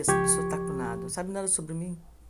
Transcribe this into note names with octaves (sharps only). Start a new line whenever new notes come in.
C#2 F3 G4 C#6 G#6